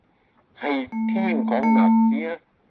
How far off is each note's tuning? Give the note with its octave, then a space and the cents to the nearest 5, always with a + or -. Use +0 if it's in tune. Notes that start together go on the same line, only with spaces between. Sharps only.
A3 +20
A3 +35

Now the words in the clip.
ให้ทิ้งของหนักเสีย